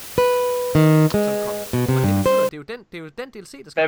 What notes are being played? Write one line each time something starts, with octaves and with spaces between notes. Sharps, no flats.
B4
D#3
G#3
B2
C3
G2
C5